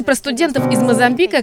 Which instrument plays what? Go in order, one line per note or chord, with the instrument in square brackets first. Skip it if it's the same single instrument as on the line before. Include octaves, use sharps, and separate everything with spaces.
[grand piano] B2 [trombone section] D3 C4